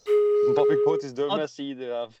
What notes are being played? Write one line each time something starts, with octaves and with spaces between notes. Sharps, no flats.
G#4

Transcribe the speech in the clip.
Bobby Portis dövmezse iyidir abi.